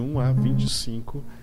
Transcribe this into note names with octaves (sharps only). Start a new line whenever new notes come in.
C3
G#3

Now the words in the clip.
1 a 25